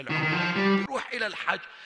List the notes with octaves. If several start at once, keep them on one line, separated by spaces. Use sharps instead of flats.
D#3
D#3
F3
G3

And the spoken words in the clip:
العمرة بيروح إلى الحج